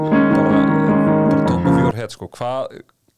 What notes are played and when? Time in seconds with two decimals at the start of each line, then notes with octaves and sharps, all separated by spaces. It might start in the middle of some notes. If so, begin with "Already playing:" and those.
Already playing: D#3
0.11 G#3 C#4
0.31 D#3
0.50 G#3 C#4
0.69 D#3
0.88 G#3 C#4
1.07 D#3
1.26 G#3 C#4
1.45 F2
1.65 C#3 F3 A#3